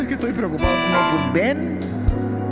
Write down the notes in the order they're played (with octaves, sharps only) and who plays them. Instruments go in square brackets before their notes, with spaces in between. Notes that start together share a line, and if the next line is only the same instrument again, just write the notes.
[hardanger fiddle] E4 D5
[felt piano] A5 C6 F6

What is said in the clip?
Es que estoy preocupado. Pues ven.